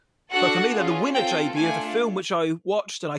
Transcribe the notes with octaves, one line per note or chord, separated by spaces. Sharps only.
D4 F#4 A4 F#5
C#4 F4 G#4
C4 F4 A4 G5
A3 D4 F4 G#5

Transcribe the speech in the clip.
but for me, though, the winner, JB, of the film which I watched and I